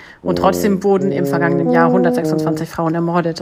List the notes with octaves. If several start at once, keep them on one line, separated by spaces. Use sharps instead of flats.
F2
C#3
B3
D#3